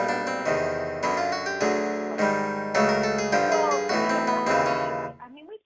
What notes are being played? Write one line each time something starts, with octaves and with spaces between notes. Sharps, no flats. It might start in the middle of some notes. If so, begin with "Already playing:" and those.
Already playing: B1 A#2 G3
D4
C4
E2 C3 D#3
F#2 D3 F#3 B3
F4
F#4
G4
D2 D3 F#3 G#4
G#2 D#3 G3
C#2 C#3 F#3 A3 A4
A#4
A4
G#4
G2 D3 F3 G4
G#4
G#4
B1 A2 E3 F#4
C4
B3
D#2 C#3 E3 C4
C#4